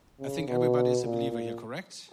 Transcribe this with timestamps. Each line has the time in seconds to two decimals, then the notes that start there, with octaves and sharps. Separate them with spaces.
0.20 C#3
0.47 B2
1.04 A#2
1.31 A#2